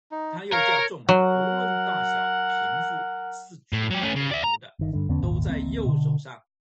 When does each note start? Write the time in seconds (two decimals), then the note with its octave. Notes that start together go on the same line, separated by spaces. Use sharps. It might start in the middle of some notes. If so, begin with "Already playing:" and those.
0.11 D#4
0.52 A#4 C#5 F5 A#5
1.09 F#3 A#4 F#5
3.73 A2
3.90 F#3 G4
4.02 A3 C#4
4.15 C#3
4.31 D5 E5
4.44 A#5
4.79 G1 D#3
4.93 G2 D3
5.09 E2 D3 B3 C#4
5.22 G#1 D#2 A#2
5.49 D1 A1 A#3 C4
5.86 B2 D3